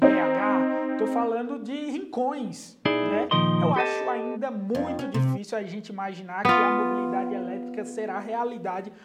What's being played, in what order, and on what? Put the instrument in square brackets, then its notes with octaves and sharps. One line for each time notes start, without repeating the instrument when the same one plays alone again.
[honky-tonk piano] C4 D#4 C5
[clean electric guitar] D#4 E4 G#4 D5
A#2 D#3 F3 A#4 D#5 C6
G4 A4 D#5 A5
[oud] F2
C#4
C3
[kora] B3 F4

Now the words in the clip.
BH, estou falando de rincões, hum. né? Eu acho ainda muito difícil a gente imaginar que a mobilidade elétrica será realidade